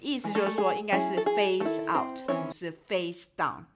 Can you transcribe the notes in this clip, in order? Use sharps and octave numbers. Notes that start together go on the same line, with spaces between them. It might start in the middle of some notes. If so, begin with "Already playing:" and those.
E3 G#3
A3 A4
A3 A4
G#4
F#3 C#4 E4 G#4
A4
G#4
D#3 A3 E4 A4
C4 C5
E3 A3 C4 C#4 E4 C#5